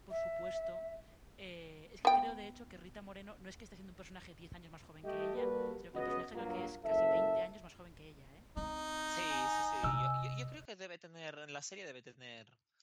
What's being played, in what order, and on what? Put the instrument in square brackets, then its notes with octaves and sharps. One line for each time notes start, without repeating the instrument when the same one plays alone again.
[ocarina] E5
[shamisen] B3 G5
[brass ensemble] G3 A3 G4 D#5
G3 A#3 F#4 A4 B4
C#2 B3 F#4 D#5
G2 F#3 A#3 F4
F#1 A4 E5
[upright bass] C4 [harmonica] D#4
[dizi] G#5
[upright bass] C3 [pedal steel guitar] D#5 E6